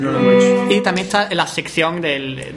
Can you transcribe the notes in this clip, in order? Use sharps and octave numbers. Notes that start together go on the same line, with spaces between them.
G3 B3